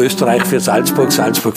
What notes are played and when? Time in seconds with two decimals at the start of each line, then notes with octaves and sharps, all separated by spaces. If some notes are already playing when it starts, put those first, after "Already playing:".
Already playing: G3
0.10 F#3
0.25 F#3
0.72 C#3 E4
0.81 D3
0.87 E3 D4
0.95 F#3
1.02 G3 F#4
1.18 A#4